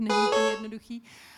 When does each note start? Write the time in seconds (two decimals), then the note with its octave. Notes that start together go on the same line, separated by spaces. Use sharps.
0.10 G#4 B4
0.32 A4 C#5